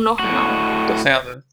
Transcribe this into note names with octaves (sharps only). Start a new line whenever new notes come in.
A2 F#4